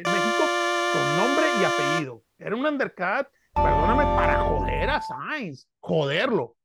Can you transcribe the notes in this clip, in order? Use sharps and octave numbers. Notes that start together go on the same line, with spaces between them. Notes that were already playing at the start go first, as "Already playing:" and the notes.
F4 D5
F1 D#2 F3 G3 D5 A5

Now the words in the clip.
en México, con nombre y apellido. Era un undercut, perdóname, para joder a Sainz, joderlo.